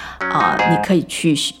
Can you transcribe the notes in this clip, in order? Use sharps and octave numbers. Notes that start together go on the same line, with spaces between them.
F#3 C#4
G#2 D#4
G#2 G#4